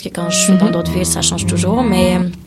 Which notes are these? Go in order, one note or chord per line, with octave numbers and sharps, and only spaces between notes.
F#3 D#5
E2
G2 F3
E2 A#3